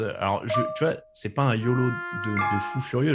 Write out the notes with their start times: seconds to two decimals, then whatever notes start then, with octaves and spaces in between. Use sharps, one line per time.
0.50 D#5 D6
1.60 F4
2.37 G#5 D6 C7